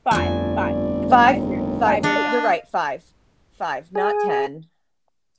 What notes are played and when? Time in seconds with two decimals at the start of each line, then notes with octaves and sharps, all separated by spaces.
0.11 G1 F2 A2 D5 G#5
1.30 D#2
2.03 D4 D#5 F5
3.95 G#4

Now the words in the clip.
Five. Five. It's Five? five year Five, five year jump. You're right, five. Five, not 10.